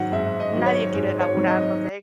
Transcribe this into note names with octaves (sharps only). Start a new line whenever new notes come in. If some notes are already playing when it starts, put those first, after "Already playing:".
Already playing: G#2 D#3 F#3 F#5
G#2 E5
D#5
D#3 F#3
C#5
G#2
C#5
D#3 F#3
D#5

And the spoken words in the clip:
Nadie quiere laburar lo que hay